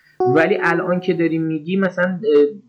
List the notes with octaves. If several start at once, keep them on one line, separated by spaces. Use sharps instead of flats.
F#4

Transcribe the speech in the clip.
ولی الان که داری میگی مثلا